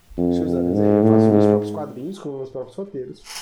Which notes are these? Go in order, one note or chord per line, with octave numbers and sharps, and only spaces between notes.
F2
F2
G#2
A2
G#2